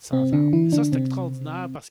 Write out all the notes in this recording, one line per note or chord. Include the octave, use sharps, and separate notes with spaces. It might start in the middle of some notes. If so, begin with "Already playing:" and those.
C3 C4
D3 D4
E3 E4
D3 D4
C3 C4